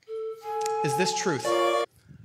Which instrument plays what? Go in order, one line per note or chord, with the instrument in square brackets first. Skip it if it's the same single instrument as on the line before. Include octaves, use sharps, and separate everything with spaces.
[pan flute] A4
[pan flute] A4 [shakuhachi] G#5
[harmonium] F4 A#4 C#5 [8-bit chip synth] D5 [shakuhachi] F5 [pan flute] C#6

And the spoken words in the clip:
is this truth